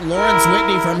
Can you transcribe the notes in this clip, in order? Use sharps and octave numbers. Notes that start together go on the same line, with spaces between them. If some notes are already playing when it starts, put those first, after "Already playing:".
E4 A#4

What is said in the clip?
Lawrence Whitney from